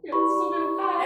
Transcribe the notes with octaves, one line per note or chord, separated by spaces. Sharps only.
E4 G4 B4 D5 B5 C#6
C6 D6